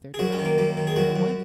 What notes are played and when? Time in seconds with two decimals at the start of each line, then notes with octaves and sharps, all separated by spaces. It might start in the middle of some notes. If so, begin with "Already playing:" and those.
0.14 G#4
0.19 F#2 F#4
0.32 C#4
0.39 D#3
0.45 A#3
0.58 F#2 A#3
0.77 D#3
0.87 G#4
0.96 F#2 F#4
1.16 F#2